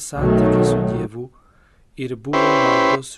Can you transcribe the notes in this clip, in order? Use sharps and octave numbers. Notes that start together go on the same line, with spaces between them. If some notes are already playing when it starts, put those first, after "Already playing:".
B1 D#3 F#3 A3
C#4 E4 G4 B4 C5